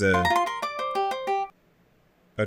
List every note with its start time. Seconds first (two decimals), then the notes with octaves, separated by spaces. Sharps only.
0.14 F4 C6
0.25 A#5
0.30 F4
0.36 C6
0.46 A#4 C6
0.62 D5 D6
0.79 C5
0.95 G4
1.11 C5
1.27 G4